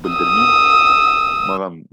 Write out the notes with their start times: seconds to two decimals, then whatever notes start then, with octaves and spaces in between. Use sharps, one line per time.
0.10 D#6 E6